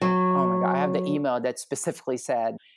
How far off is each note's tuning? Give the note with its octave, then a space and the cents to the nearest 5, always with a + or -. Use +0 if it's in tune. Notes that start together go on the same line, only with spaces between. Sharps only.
F#3 -15